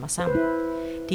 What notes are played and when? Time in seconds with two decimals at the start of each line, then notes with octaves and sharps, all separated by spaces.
0.20 C5
0.27 B4
0.35 E4